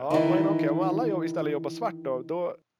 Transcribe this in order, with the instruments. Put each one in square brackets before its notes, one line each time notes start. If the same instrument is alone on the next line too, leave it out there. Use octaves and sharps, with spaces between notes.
[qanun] D#3 E3